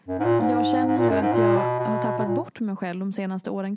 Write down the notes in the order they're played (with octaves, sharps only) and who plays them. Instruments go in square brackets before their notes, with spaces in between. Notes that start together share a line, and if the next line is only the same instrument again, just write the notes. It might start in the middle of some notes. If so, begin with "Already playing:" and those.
[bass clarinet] F#2
G#2
A#2
G#2
G#2
A#2
F#2
G#2
A#2
B2
B2
B2
A#2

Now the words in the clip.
Jag känner ju att jag har tappat bort mig själv de senaste åren.